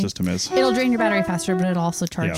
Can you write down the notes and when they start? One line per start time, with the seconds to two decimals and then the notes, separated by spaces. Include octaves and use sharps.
0.51 F#4
0.98 E4
1.47 F#4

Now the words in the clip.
your system is. It'll drain your battery faster, but it'll also charge Yeah.